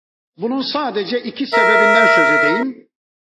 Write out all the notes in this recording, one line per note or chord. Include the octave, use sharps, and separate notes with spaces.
A#4 E5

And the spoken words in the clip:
Bunun sadece iki sebebinden söz edeyim.